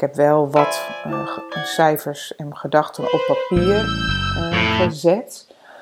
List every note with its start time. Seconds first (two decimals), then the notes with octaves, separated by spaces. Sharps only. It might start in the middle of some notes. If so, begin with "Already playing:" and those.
0.56 F3 B4 D5 E5 G#5 E6
1.09 E4 C5 A5 D6
1.52 D5 F#5 G#6
2.99 B4 C5
3.56 A1 A2 G3 E6 G6
4.08 F#1 F#2
4.53 F2 A2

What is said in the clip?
heb wel wat cijfers en gedachten op papier gezet.